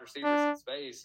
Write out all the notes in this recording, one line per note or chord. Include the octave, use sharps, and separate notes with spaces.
D4